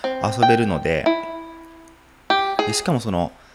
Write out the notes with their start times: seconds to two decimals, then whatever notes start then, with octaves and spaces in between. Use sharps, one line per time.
0.04 C4
0.43 G5
1.06 E4
2.30 G4
2.59 G#4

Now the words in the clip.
遊べるのででしかもその